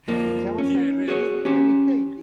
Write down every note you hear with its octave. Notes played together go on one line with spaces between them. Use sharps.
F2 F3 A#3
C#4
F#4 G#4 C#5
C#4 G4